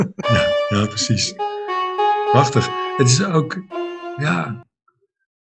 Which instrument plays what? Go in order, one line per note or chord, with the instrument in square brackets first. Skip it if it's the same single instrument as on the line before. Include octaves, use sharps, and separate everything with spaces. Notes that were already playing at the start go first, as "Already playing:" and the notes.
[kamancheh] D5
G#4
F#4
G#4
G#4
F#4
F4